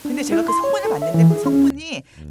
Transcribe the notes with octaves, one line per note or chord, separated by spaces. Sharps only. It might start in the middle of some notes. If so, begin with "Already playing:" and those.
D4
E4
C6
C#5
A4
E5
E3
G#4
C#4